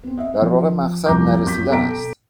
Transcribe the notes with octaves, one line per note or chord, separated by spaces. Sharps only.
B3 C4
D#5 E5
F3
C2 F2 F3 A#5 D6 G6
F#2 F#3 G6 B6
B2 A4 G5 A#5 B6 D7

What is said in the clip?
در واقع مقصد نرسیدن است.